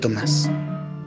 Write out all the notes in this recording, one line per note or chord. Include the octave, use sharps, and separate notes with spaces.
D3 D4
F#3 D4
F#3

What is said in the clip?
Tomás.